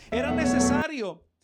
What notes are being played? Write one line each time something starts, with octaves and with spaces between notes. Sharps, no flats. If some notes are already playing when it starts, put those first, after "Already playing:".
E2 E5
B2 F#3 A3 F#5
E2 C#5
B2 F#3 A3